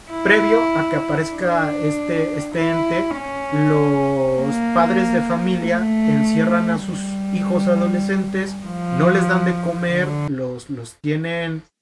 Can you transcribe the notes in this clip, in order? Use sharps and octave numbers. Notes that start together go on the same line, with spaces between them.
E4
D4
E4
C#4
A#3
A3
G3
F3
D3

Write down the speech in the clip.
previo a que aparezca este, este ente, los padres de familia encierran a sus hijos adolescentes, no les dan de comer, los, los tienen